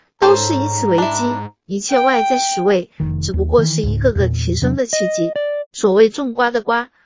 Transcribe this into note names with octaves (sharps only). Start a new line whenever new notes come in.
G#2 C#4 A4 C5 A#5
D4 E4
G5
F1 D#3
D#2
D#3 E3
C#2 G#2
E2 A#2
E2 C3 F#3 D4
D#5
D5